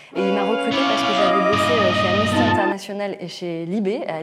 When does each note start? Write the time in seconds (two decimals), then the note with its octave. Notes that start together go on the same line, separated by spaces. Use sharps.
0.15 C#4 B4 F5
0.72 B3 E4 C#5 D6
1.16 D#5
1.53 G2 A#2
2.31 B3 D#4 F4 A5